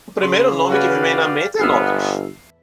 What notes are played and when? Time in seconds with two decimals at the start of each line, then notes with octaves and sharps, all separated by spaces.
0.22 C#3 C6
0.70 F#4 G4 B4 D5 F5
1.59 G1 B3 E6 F6 C7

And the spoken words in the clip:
O primeiro nome que me vem na mente é Nocris.